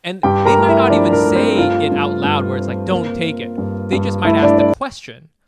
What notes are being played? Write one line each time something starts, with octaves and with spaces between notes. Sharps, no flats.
G2 G4 G5
A#4 A#5
A3
E4 E5
F3 D4 D5
A#4
A3
C4 C5
G2 F4 F5
G2
G2
C4
A#3
A#3
G2
G2
A3 E4 E5
D4 D5
D5